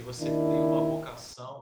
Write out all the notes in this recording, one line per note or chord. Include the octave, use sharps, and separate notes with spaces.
D#2 D#3 D4 E4